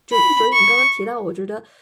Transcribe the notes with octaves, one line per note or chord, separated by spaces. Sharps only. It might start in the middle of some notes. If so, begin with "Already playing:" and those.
B5
C#6